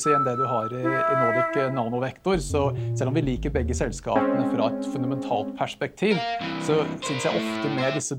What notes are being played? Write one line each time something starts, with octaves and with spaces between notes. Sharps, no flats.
E6
E4
F#1
F2
B2
A#2
B2
F#1
G#1
D#2
F1
G#3 C4 C#4
A#4 F5
C2 E3
A#4 C5
A3 E4
C5 E5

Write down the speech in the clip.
si, enn det du har i Nordic Nanovektor. Så selv om vi liker begge selskapene fra et fundamentalt perspektiv, så syns jeg ofte med disse